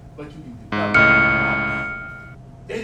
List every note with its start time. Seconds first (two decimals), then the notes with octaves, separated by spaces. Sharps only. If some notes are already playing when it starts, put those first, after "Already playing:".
0.72 G#2
0.94 C#2 A2 D#5 F6 C#7